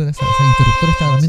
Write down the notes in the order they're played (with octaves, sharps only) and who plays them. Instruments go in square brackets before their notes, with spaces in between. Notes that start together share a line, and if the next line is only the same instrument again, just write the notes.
[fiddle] C5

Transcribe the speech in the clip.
de la sala. O sea, el interruptor estaba también